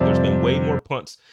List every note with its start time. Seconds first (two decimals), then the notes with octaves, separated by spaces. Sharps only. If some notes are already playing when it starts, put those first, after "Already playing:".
Already playing: F2 C3 G3 C4 D5